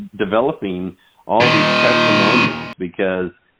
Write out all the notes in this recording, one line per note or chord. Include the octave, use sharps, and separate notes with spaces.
A#2 D#3